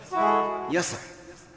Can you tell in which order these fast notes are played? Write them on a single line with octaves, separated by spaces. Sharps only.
F#4 E4 G#3 G#4 A4